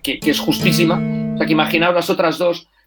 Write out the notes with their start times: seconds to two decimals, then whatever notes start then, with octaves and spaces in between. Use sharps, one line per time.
0.22 A3
0.59 D#3 A3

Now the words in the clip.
que- es justísima, o sea que imaginaos las otras dos.